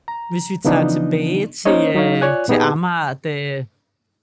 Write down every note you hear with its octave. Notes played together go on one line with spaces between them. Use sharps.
A#5
C#3 E3 F3 B3 D4 D#4
A#3 C#4 D#4 C5 C#5 D#5
F#3 D#4 C#5 F5
F4 C#5 D5 G#5 F#6
A#2 B3 D#4 G4 G#4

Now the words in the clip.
Hvis vi tager tilbage til, øh, til Amager, da,